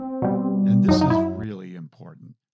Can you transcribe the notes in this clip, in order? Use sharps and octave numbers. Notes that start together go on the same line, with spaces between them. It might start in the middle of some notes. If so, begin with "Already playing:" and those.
Already playing: C4
B2 G3
F#2 F#3 D#4
D#4
E4